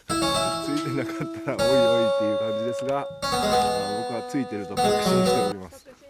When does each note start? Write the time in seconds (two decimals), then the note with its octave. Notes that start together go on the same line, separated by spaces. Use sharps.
0.10 E4
0.22 C#4
0.35 E4
1.59 C#4
3.23 C#4
3.32 B3
3.43 G#3
3.52 B3
4.77 B3
4.84 G#3
5.05 F#3
5.26 B3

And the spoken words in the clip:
ついてなかったらおいおいっていう感じですがあー僕はついてると確信しております。